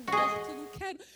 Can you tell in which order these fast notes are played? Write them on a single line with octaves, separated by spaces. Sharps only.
F#4 G#4 D#5